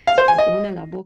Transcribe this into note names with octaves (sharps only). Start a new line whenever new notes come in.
F5
C5
G#5
D#5